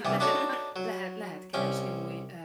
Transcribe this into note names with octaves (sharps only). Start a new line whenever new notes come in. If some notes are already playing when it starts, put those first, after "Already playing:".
C2 E3 G3 B3
D4 D#4 F#4 A4 C#5 D5
F#3
C2 C#4 G5